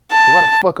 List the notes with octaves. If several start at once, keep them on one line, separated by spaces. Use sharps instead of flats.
A5